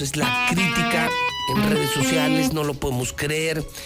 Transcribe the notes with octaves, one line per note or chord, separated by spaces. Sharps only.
B3
A#3
B4
B5
G#3
A4
C4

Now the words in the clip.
Es la crítica en redes sociales, no lo podemos creer.